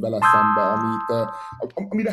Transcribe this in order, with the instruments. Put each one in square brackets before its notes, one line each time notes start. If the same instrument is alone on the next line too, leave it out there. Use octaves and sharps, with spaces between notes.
[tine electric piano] A5 C6 D#6 E6 G6 G#6